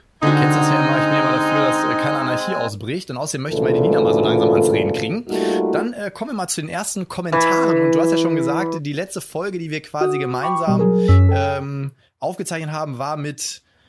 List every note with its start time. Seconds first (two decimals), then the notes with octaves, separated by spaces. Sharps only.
0.23 D3 G#3 C4 D#4 F#4 G#5
3.50 D2 A#2 C#3 E3 F4 A4
5.28 G3 A3 A#3 D#4 F4 F#4
7.32 E3
10.01 F#4 D#6
10.43 G5 B5 C#6 D6
10.67 B2 G3
10.79 F#3 G#4 A#4
11.08 F#2 C#4 E6 B6
11.29 A4 G5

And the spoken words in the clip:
kennst das ja immer, ich bin ja immer dafür, dass äh, keine Anarchie ausbricht und außerdem möchten wir die Nina mal so langsam ans Reden kriegen. Dann äh, kommen wir mal zu den ersten Kommentaren und du hast ja schon gesagt, die letzte Folge, die wir quasi gemeinsam ähm, aufgezeichnet haben, war mit